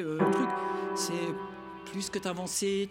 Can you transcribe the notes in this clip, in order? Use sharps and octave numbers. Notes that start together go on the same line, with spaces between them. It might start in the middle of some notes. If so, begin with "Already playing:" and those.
E3 F#3 G3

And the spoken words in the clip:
Euh, truc. C'est plus que t'avançais